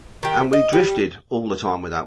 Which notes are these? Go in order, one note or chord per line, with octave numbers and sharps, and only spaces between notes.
D#3 G4
D#5
G3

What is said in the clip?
And we drifted all the time with that.